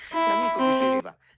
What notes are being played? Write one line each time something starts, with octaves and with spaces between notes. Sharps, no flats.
E4
C4